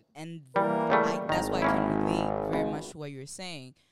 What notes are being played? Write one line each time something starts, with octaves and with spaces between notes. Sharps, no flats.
E3 G3 A#3 A#4
C#3 G3 A3
G#1 D#3 A#5
A#3 C#4 E4
C#2